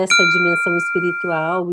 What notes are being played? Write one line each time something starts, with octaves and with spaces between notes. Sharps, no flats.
F6 D7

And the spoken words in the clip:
essa dimensão espiritual